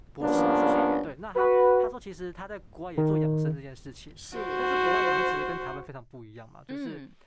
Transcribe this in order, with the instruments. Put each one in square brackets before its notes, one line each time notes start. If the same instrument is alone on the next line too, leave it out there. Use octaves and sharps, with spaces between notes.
[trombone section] G2 F3 A#3 B3 C#4 D4
F#4 B4
[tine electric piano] D#3
[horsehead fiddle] F#4 C5